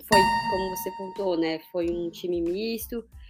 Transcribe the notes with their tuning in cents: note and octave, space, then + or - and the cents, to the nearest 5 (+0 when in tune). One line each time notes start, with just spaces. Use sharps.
A#5 -15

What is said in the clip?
Foi, como você pontuou, né? Foi um time misto.